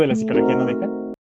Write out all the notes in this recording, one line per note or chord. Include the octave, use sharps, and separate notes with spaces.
A3
C4 D#4 F#4 A#4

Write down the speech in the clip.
de la psicología no deja,